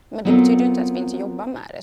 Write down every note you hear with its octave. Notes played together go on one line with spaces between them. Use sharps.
F#3 B3 C4 F4 A4 A#4